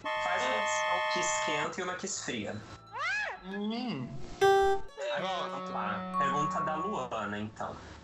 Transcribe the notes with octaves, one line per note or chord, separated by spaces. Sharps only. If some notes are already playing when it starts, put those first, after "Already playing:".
D#5 A5 C6 C#6
G4
F#3
C#6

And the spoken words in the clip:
Faz uma edição que esquenta e uma que esfria. Hum. Vamos Gosto. lá. Pergunta da Luana, então.